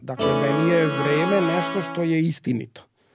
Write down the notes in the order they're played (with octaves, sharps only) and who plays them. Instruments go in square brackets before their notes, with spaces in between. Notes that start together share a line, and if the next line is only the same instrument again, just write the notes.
[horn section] E3 C#4 [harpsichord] A3 D4 B4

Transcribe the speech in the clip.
Dakle, meni je vreme nešto što je istinito.